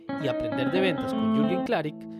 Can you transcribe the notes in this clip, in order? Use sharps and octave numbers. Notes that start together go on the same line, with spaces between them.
C#4
D#4
C#4
C4
D#4
C#4
C4
A3
C4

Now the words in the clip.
y aprender de ventas con Jürgen Klarik,